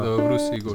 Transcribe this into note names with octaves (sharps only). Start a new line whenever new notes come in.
D4